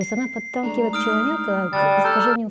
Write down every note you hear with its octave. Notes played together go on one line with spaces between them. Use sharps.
C7
G#3 A3 D4 A#5
D#4 D#6 F6 D7
D2 G3 A5 F#6 A6
A4 A#5 F6 G6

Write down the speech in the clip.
есть она подталкивает человека к искажению